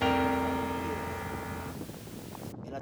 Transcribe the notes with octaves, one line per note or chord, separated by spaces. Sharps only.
F1 C2 A#4 G5 F7